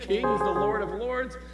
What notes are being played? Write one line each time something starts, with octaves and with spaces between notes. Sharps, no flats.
F#3
C#3 G#4 C5
F#3 G#4 C5
C#3 G#4 C5
F#3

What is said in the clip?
Kings, the Lord of Lords,